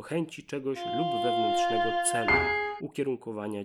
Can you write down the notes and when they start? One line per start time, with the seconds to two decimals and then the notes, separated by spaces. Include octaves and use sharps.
0.76 F4
2.28 G#4 C7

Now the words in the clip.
chęci czegoś lub wewnętrznego celu– ukierunkowania